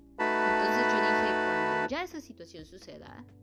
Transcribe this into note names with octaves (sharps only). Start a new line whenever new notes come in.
A3 D#4 F#4 B4 A5 B5